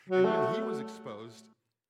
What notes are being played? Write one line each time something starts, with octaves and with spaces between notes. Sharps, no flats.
F#3
A3